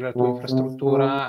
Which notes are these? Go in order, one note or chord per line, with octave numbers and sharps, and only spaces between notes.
B2
C3
C#3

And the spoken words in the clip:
la tua infrastruttura